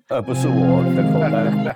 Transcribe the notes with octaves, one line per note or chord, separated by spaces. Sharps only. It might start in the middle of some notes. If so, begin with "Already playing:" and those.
C3 F3 C4 G#5
F5
C3 D#3 G#3